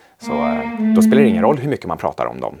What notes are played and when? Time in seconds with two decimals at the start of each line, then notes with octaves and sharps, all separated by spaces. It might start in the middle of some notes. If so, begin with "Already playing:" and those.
0.24 A#3
0.77 A3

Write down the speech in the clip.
Så eh, då spelar det ingen roll hur mycket man pratar om dem.